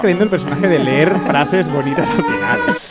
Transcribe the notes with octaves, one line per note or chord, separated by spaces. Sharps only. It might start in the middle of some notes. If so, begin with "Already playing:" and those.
Already playing: B3
F#3
G#4
F#3
D3
E4
F#3
D3
B3
B3
C4 A4
D3
A#4
D3
G3 B4
D#4